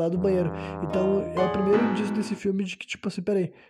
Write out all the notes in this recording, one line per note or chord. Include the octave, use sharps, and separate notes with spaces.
E2 G2
D#4 F4
A2 G#4 D5 F#5 C6
D2 G#2 B2 G#3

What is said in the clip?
Lá do banheiro. Então é o primeiro indício desse filme de que, tipo assim, peraí.